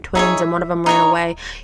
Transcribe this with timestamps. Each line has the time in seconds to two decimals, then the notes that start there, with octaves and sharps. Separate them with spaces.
0.15 D#4 G#4 C#5 E5
0.86 D#4 A#4 C#5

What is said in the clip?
twins and one of them ran away,